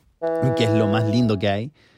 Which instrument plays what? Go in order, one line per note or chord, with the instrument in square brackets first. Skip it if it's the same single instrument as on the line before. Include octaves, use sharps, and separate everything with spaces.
[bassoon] E3